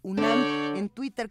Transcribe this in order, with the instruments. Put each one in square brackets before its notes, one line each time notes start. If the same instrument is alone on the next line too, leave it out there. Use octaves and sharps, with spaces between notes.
[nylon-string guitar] D3 D4 [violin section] C#5 D5 G6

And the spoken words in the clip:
UNAM en Twitter.